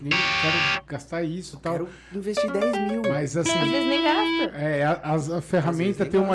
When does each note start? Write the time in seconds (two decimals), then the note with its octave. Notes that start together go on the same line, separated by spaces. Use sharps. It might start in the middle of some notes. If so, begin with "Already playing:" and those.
0.12 G4 C#5
2.37 D5
2.48 C#4
2.61 D5
2.73 G4
2.89 C#5
3.04 C#5
3.46 E4 E5